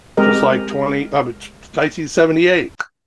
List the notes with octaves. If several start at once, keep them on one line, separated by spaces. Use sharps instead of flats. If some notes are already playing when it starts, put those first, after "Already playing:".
G#3 C4 G4 A#4 D#5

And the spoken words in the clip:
just like 20 uh, 1978